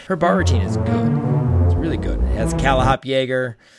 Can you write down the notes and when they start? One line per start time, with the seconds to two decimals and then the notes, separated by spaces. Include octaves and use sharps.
0.21 F#3
0.39 F2
0.66 A2
0.87 A#3
1.05 D3
1.24 B2
1.48 F2
1.77 G#1
2.19 B1
2.40 E3
2.58 F#1
2.79 A2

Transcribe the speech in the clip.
Her bar routine is good. It's really good. It has a Callahop Jaeger,